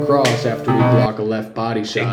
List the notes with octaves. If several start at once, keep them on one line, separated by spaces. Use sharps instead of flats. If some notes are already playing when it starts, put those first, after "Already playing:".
Already playing: D3
C3
B2